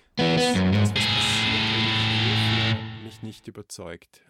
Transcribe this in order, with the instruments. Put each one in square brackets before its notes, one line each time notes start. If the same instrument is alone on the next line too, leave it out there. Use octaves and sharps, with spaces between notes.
[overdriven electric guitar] E3 B3
B3
F#2
G#2
[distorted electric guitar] A2 G#4